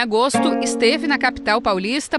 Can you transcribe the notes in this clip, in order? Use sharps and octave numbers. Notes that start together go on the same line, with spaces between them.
A#3 C#4